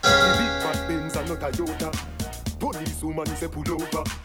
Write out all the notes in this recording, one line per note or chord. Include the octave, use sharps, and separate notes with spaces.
C#4 G4 G#4 B4 F5 G#5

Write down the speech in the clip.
The big bad Benz and not a Toyota Police woman say pull over.